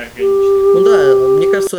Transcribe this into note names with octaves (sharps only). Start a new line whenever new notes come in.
G4